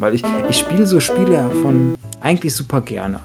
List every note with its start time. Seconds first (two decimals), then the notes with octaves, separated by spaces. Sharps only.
0.24 A3
0.34 C4
0.44 D4
0.55 D4
0.66 D4
1.08 B3
1.50 E3
1.69 E3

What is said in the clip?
Weil ich, ich spiele so Spiele von eigentlich super gerne.